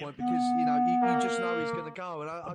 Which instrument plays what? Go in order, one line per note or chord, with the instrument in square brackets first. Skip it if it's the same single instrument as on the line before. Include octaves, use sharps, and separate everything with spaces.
[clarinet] B3
[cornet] A#3